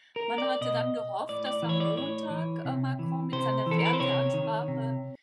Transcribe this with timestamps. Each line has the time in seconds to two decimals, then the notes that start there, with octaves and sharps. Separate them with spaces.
0.16 A#4
0.38 D5
0.61 B2 D#5
1.29 A2 D5
1.47 D5
1.62 E3
1.69 C#5
1.80 D5
1.97 A2 C#5
2.30 E3
2.65 C3
2.99 E3
3.32 C3 C5
3.66 E3 A4
3.79 A#4
3.85 B4
3.93 C5
4.00 C3 C#5
4.34 D#3
4.68 C3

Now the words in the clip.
Man hatte dann gehofft, dass am Montag äh, Macron mit seiner Fernsehansprache